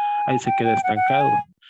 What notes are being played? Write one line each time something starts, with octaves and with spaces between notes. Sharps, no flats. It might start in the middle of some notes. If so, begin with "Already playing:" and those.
Already playing: G#5
G5
G5
F#5
F#5
G5
G#5